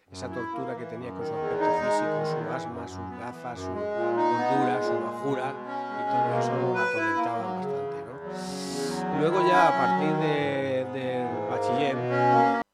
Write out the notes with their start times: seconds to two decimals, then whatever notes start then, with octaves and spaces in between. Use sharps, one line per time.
0.09 F#2
0.30 E4
0.53 A#3
0.73 E3
0.95 F#2
1.16 D#3
1.37 E2
1.59 D#4
1.81 G#3
2.02 D#3
2.23 E2
2.44 E3
2.67 F#2
2.88 F#2
3.10 B3
3.30 E3
3.52 F#2
3.73 G#3
3.94 A#2
4.16 D#4
4.37 B3
4.60 G#3
4.81 A#2
5.02 G#3
5.24 B2
5.45 B2
5.66 C#4
5.89 G#3
6.09 B2
6.31 A#3
6.52 F#3
6.74 B4
6.96 E4
7.16 A#3
7.38 F#3
7.60 C#3
7.81 E2
8.03 E2
8.24 F#3
8.45 C#3
8.67 E2
8.88 F#3
9.09 D#3
9.31 E4
9.52 C#4
9.74 F#3
9.96 D#3
10.17 E3
10.39 G#2
10.60 G#2
10.81 B3
11.03 E3
11.24 G#2
11.46 A#3
11.67 B2
11.89 B2
12.10 C#4
12.32 A#3